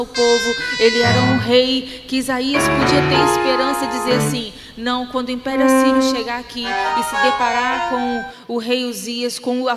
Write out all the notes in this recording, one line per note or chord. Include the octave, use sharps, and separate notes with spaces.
C5
B4
F#2 A2
D2 G#2 E4 C#5 D7
F2 B2 D3 E4
F4 G#4 A#4 G#5 A5
D3 A3
C4
G3 B3 G4
A#4 D#5
G#3 C#5 G#5
B4 F#5
F4 A#5
G5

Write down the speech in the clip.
ao povo, ele era um rei que Isaías podia ter esperança e dizer assim: não, quando o império assírio chegar aqui e se deparar com o rei Uzias, com a